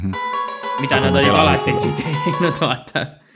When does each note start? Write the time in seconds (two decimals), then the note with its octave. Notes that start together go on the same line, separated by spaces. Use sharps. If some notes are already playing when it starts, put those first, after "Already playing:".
0.13 B4
0.33 C#5
0.48 C#5
0.63 B4
0.78 A#4
0.93 G#4
1.23 F#4
1.53 G#4
1.83 A#4
2.05 A#4
2.13 B4
2.33 C#5
2.44 C#5